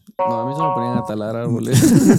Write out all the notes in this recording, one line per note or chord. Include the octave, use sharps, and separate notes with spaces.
C#5 F#5 A#5 C#6
C#5 F#5 A#5 C#6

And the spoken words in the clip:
no, a mí se me ponían a talar árboles.